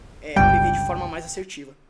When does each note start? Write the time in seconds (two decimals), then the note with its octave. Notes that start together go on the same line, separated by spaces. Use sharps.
0.36 G1 C#2 G3 G5